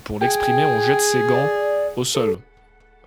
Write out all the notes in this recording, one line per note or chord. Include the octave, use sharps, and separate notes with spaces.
G#4 G5
D5
A4